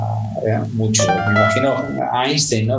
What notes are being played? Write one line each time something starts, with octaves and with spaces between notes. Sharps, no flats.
D5
G5
F5
F6
E5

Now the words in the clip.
eh, mucho. Me imagino a Einstein ¿no?